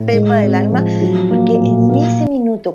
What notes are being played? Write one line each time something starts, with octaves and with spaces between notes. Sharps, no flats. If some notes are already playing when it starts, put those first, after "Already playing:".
Already playing: A2
G#3
C4
F3
F#3
A#3
A#2
A#3